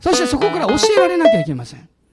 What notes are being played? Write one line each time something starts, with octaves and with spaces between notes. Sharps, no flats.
B3
E3
G#3
A4
C5
E5